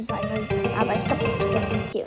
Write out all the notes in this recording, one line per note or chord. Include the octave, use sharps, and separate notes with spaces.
D5
D#5
F5
G3 G5
A#2
A#2
F3 G5
F5
D4 D#5
A#4
A2 C5
G3 D5
D#5
A2
G5
A2 F5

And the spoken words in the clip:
sein, weil. Aber ich glaube, das stört den Theo